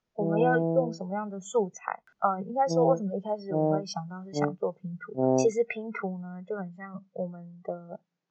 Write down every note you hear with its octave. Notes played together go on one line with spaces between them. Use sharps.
E3
E3
D#3
D3
C3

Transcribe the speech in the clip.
我们要用什么样的素材？呃，应该说，为什么一开始我会想到是想做拼图？其实拼图呢，就很像我们的